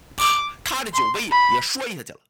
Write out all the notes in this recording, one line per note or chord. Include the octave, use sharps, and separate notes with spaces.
D6
C6
B5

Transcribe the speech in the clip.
啪，他的酒杯也摔下去了。